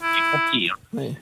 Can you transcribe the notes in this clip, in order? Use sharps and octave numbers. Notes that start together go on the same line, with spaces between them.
E4